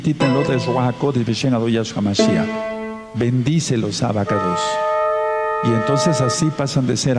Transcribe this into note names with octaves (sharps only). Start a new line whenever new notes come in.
E3 C5 B5 E7
A3
A4 D#5